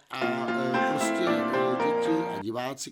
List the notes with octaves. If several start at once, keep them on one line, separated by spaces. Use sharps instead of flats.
A#2 F4
A#2 F4
A3 C4 C5
A3 E4 E5
A#2 D4 D5
A#2 C4 C5
F2 A#3 A#4
F3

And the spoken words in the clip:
a e, prostě e, děti a diváci,